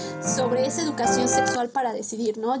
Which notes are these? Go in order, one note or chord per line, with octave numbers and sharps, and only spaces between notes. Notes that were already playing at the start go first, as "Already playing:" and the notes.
Already playing: D#3 G3 C4 F4
A#2 F3 A3
A2 G3 C4 G5
G4 G5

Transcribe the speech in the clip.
sobre esa educación sexual para decidir, ¿no?